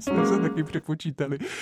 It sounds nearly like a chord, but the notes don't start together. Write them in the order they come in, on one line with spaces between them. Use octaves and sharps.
C#4 F#3 G#3 A#3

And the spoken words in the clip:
jsme se taky přepočítali.